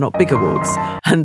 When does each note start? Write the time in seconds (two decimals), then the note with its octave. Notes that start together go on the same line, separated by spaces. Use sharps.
0.14 F#2 D#5
0.30 G#1 C6
0.45 G#1
0.56 C6
0.61 F#2
0.68 C6
0.77 A5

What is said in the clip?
not big awards. And